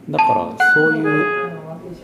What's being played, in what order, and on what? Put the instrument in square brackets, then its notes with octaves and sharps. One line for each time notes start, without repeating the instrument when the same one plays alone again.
[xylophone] A5
[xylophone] F#5 [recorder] F#6
[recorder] G#4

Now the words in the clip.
だからそういう